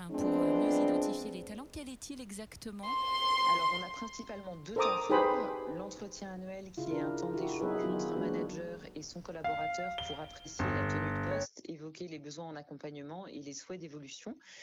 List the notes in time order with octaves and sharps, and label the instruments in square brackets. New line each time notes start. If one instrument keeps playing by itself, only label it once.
[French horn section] F3 G#3 B3 C4 D4
[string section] C6
[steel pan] A4 A#4 C5 A#5 D6 D#6
D#4 G4 G#4 B4 C5 B5
[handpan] C#3 E4 F4
D4 E4 A#4
E4 F#4 G4
B3 D#4 G#4 B4 E5
D#3 F#3 B3 D#4 F4 F#4
G#3 A#3 C#4 D4 F#4
[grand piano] F5
G7
G1
C#5